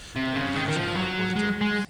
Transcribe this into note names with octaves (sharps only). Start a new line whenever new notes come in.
C3
C#3
D#3
D#3
F3
F#3
G#3
G#3